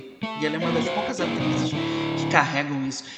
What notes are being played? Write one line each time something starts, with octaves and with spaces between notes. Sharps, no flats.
A3
A#3 B3 F4 C5
F#4 C5
A#3 D4 E4 G#4
C3 F#3 B3 C4 D4 D#4
D3 A3 E4